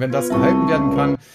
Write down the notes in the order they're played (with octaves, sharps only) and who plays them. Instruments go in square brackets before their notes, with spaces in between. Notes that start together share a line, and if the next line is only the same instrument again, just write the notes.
[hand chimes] B3 F4 B4
[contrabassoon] C2 [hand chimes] E5 A5 C#6
[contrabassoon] C#2
[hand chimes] A#4 B4